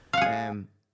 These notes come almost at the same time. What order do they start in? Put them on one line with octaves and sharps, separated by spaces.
F5 F#5 G#4